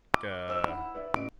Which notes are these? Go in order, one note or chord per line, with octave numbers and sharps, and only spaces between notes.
D6
C5 E6 E7
E4 F#5
B4 D5 E5
A1 D7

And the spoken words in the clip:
uh,